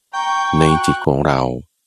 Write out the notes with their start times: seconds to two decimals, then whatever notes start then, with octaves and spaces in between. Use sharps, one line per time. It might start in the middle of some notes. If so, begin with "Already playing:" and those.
0.13 G5 A#5 C#6 G6
0.68 F#4 F#6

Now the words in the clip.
ในจิตของเรา